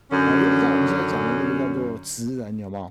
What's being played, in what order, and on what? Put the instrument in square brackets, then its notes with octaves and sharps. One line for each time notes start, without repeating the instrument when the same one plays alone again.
[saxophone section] F#2 D3 C#4